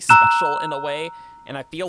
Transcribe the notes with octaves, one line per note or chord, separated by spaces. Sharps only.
A#5 E6 F#6 E7